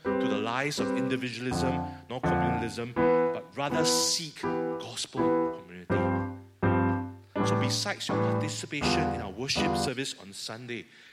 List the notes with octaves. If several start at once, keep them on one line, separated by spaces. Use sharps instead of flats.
G3 C4 G4 B4
G3 C4 G4 B4
F2 D3 F3
F2 D3 F3
E3 B3 E4
E3 B3 E4
E3 B3 E4 G4
E3 B3 E4 G4
G2 F3 C4 G4 C5
G2 F3 C4 G4 C5
A2 E3 G3 D4
A2 E3 G3 D4
E2 D3 G3 D4 F4
E2 D3 G3 D4 F4